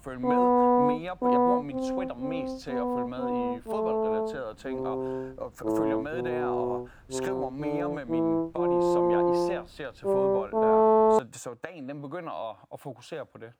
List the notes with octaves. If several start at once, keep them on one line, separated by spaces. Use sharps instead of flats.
B3
B3
C4
C4
B3
B3
A3
C3
A2
B2
C3
D3
E3
F3
G3
A3